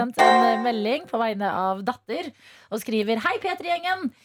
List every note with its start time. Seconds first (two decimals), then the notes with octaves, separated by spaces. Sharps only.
0.19 F#4 C5 G5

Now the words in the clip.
sendt en eh, melding på vegne av datter og skriver Hei, P3-gjengen!